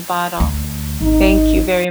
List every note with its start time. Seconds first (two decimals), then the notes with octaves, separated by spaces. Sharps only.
0.40 D2
1.01 G#1 D#4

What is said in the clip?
bottle, thank you very